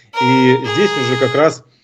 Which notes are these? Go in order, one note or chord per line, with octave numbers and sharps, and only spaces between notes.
A#4
G#4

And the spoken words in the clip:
И здесь уже как раз